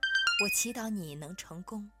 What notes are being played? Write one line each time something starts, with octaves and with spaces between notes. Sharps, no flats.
G6
G6
F6
D#7